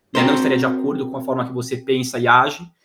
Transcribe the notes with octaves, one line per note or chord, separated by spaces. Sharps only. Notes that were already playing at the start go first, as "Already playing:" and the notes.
C4 F#4 A#4 C5